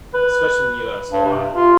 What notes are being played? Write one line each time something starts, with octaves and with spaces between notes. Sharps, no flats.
B4
G2
C3
F4